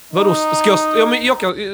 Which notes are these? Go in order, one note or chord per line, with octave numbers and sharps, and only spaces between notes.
D#4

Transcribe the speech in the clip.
Vadå, ska jag, ja, men jag kan,